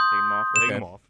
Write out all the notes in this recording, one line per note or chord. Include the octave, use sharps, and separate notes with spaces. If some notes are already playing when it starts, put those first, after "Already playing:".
Already playing: C6 D#6 G6
E7